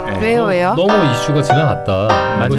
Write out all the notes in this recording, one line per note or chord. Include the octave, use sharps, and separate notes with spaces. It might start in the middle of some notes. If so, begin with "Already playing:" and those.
Already playing: D#3 F#3
G3 B3 D#4
F#5
D#3 G3 C4 D#4